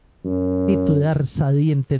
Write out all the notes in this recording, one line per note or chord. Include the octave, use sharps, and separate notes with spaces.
F#2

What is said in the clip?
titular saliente